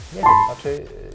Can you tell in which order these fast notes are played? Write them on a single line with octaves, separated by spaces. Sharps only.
A5 C6 B5